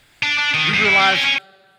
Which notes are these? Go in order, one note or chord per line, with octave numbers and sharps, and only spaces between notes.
D4
D4
D#3
F2
E4
C4
C#4
C#4